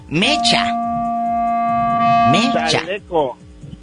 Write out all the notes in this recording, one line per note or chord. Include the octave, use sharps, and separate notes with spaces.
A#3
A#3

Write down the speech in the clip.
mecha. Mecha. Chaleco.